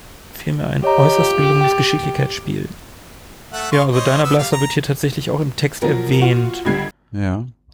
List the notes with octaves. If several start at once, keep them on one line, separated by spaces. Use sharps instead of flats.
G4 C#5 D#5 A#5
F4
G5 A6
A3 E5 F#5
F5 C6 C#6
C5 C#5 D#5
B3 E6
G3 F5
A#5
F3 F#3 A#4
F4 F#4
C#2 D3 G3 G#6 C7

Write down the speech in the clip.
vielmehr ein äußerst gelungenes Geschicklichkeitsspiel. Ja, also Diner Blaster wird hier tatsächlich auch im Text erwähnt. Ja.